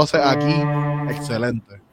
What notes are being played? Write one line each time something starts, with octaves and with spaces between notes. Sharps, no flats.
D3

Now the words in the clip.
haces aquí, excelente.